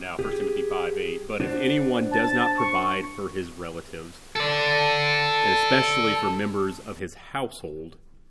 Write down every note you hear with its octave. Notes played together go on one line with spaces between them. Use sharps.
G4 G#4
D4 F#4 C5
A5
C#6
A4 D5